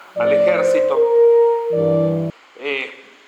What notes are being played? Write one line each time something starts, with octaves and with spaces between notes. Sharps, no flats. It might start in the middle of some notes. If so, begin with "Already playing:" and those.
A2 F3 D5
C5
A#4
G2 E3 D5